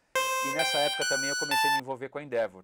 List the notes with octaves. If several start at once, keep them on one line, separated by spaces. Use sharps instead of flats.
C5
G5
F#6
A5